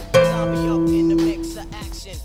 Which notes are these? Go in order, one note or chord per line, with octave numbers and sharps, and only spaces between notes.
E3 C5